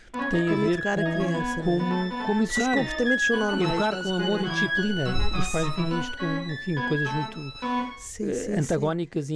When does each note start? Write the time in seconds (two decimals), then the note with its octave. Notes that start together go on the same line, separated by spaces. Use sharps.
0.14 B3
0.19 C#4 G#6
0.34 D#4
0.48 E4 A6
0.77 G#6
1.06 D#4
1.20 C#4
1.34 B3
1.62 A6
1.79 B3
1.91 A3 A6
2.11 B3
2.20 A3
2.49 B6
2.76 D#4 A6
3.05 G#6
3.33 B3 F#6
3.49 A3
3.62 A3 E6
3.91 F#6
4.19 G#3
4.34 G#3
4.43 F#3
4.48 E3 G#6
4.77 F#6
5.06 F#3 E6
5.19 G#3
5.33 F#3 D#6
5.62 D#3 E6
5.77 E3
5.90 B3 F#6
6.20 C#4 B6
6.49 A6
6.77 B3 G#6
7.05 A3 E6
7.34 E6
7.62 B3 C#6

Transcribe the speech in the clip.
tem como a ver com a criança, como, é? como educar. Se os comportamentos são normais. Educar com amor e disciplina, e que os pais veem isto com enfim, coisas muito sim, sim, antagónicas sim.